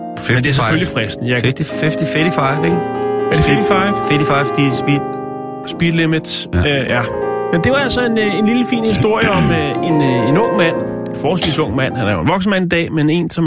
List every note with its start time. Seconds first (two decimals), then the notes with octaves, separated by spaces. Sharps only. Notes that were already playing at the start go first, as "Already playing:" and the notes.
Already playing: F3 A#3 D#4 F5
0.68 C3 D#3 G#3 C#4
1.69 A#2 G#3 C4 D#4 D#5
1.85 D#5
2.19 G4
2.42 A#4
2.56 G#4
2.69 A#2 G3 C4 G4
2.95 G#4
3.19 G4
3.32 F4
3.45 G4
3.57 G#4
3.70 A#2 G#3 C#4 G4
3.86 G4
4.03 G#4
4.20 G4
4.45 F4
4.70 C3 D#3 G#3 C#4 G4
5.70 F3 A#3 D#4
6.71 A#2 F3 G#3
6.88 C#5
6.96 C5
7.05 A#4
7.13 G#4
7.22 G4
7.72 C3 D#3 G#3
8.22 G4
8.72 D#3 A#3 C#4
9.23 G4
9.48 F4
9.73 C3 F3 G#3 C#4 F4
9.90 A#4
10.07 C#5
10.18 C5
10.31 A#4
10.43 C5
10.73 A#2 F3 G#3 C4 C#5
11.74 C3 F3 A#3 D#4
11.91 G5